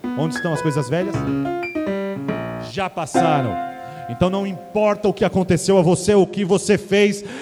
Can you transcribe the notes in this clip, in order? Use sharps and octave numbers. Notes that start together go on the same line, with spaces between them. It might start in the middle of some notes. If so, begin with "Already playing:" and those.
B3
G#6
B4
E4
C#2
C#3
F4
D7
D#4
G3
C#3
A#1
C4 F4 F5 F#5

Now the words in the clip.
Onde estão as coisas velhas? Já passaram. Então não importa o que aconteceu a você, o que você fez